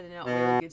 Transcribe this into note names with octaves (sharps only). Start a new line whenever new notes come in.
B2